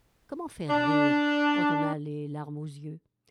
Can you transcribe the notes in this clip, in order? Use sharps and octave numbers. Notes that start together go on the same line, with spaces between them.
D4